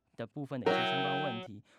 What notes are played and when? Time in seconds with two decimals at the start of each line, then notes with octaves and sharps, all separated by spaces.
0.66 F#3 E4 A#4 G5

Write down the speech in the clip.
的部分的一些相关问题